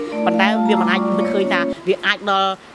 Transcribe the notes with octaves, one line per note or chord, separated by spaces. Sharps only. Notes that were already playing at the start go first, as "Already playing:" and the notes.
Already playing: D4 A#4
A3 D5
A3 F5
F5
F4 A5
A#5
E6
G3 D6
C#6
F4 D5
A#3 C#5
C#4 C#5